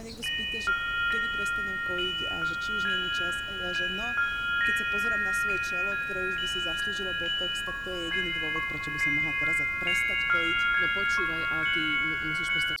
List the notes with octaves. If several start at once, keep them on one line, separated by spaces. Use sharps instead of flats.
A#6 D#7 F#7
F6
A#6 D#7 F#7
F6
A#6 D#7 F#7
F6
G#6 D#7 F#7
F6
G#6 D#7 F#7
F6
A#6 D#7
F6
A#6 D#7
G#6
D#7 F#7
G#6
D#7 F#7
C#6
G#6 C7 D#7
C#6
G#6 C7 D#7
F6
G#6 C#7 F7
F6
G#6 C#7 F7
C#6
F#6 C#7 F#7
C#6
F#6 C#7 F#7